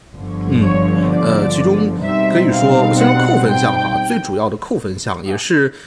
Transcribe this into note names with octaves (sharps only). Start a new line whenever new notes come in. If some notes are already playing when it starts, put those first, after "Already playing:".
G1 G2 D3 F3
C#5
D5
B2 G3 C4 D#4 E5
F5
F#5
G5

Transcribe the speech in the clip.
嗯，呃，其中可以说先说扣分项哈，最主要的扣分项也是